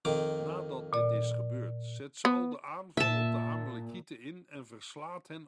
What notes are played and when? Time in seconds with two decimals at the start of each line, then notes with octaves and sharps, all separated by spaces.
0.05 F2 D#3 D6
0.93 A#2 D5
2.25 B3
2.97 A#2 E5 A5